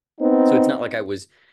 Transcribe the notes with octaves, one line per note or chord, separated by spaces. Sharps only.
B3 C4 D#4